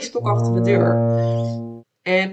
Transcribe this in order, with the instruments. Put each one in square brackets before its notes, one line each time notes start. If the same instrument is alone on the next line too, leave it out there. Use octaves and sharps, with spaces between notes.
[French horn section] A#2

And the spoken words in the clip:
stok achter de deur. En